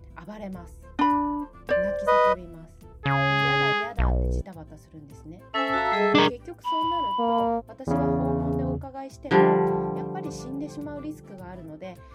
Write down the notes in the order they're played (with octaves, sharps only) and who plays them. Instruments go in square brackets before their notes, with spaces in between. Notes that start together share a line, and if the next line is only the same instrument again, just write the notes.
[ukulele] D4 B5
C5 D5
[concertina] B4 D#5
[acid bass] C#3 [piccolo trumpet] G#4
[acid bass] B1
[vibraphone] C#4 C5 G#5 [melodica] A4 E5 A5
[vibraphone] F#4 F5 A#5
G3 G#4 D#5
[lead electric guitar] D4 A#4
[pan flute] B5
[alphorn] A#3
[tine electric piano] E2 C#3
[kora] D3 F3 G3